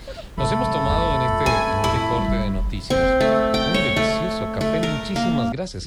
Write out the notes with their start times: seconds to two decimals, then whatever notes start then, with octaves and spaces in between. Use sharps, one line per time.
0.38 G#2 C3 A3 A4 B5
0.83 G1 E2
1.28 A#1 F2
1.46 C4 C#4 G#5
1.84 F2 A2 E4
2.13 F#3 G3
2.90 C4
3.20 A3
3.54 G5
3.74 C#5
3.97 A3
4.61 A3
4.83 A#4
5.16 A#3